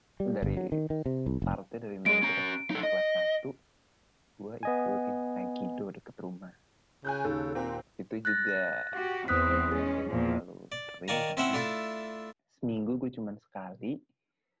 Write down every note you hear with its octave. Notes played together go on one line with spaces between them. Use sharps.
G3
G1
F#3
D#3
D#3
C3
C2
F1
G#3 G#4 D7
C#4 A#5
D#4 A4
D#5
B3 D#5 G#5
C#3 G#5 F#6 G6
D#2 A4
A#2 C4
F#6 A6 A#6
F#4 G4
E2 B3 C4 D#6 F#6 B6
G#3 C#4 G#4
E2 A#2 F3
D5
D#3 C#5 D5 F5 G#5 A#5
C4 C#4 E4 C5 E5 F#5
A3 D4 E4 F4